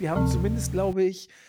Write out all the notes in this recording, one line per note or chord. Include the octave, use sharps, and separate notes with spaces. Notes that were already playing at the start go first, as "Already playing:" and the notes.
D2 C3 F3 C4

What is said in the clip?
Wir haben zumindest, glaube ich,